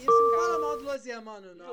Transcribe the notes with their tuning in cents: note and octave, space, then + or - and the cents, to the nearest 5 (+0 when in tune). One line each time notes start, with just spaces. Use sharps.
A#4 -15 D6 -5